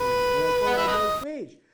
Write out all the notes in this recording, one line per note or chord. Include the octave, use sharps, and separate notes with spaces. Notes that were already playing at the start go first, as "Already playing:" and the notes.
Already playing: B4
F#5
E5
B4 D#5